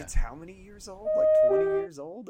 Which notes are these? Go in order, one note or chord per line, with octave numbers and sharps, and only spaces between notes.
D#5
G4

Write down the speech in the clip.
it's how many years old? Like, 20 years old?